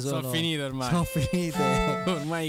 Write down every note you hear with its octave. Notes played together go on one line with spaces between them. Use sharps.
C5
F#3 A4 E5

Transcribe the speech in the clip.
sono, Sono finite ormai. Sono finite. Ormai